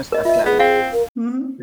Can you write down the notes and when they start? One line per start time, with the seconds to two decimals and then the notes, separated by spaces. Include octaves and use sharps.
0.12 A#4 D#5
0.25 F4 D#5 E5
0.46 B3 G#4
0.59 C4 F5
0.93 A#4